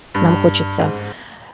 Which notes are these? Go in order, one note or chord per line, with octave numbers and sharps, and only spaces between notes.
G2
G#2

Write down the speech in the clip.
нам хочется